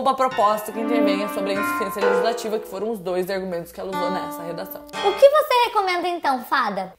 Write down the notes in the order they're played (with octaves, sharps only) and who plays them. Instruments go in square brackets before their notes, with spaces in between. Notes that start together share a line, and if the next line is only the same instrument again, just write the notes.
[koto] F#4 A5 A#5
[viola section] C4 D4
[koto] D#4 F4 F#4
[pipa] F3 G#3 A#3 B4
[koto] D4
G3 A3 C5 D#5 G#5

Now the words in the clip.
uma proposta que intervenha sobre a insuficiência legislativa, que foram os dois argumentos que ela usou nessa redação. O que você recomenda então, Fada?